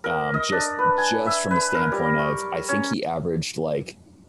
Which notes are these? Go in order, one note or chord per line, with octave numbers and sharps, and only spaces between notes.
A#4
D#5
D4
B4
G#5
E5
B4
A#4
G3
C#6
C#4